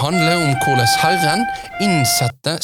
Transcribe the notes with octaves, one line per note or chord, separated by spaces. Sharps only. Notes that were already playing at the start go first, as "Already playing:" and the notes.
F5
G5
F5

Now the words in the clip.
handler om hvordan Herren innsetter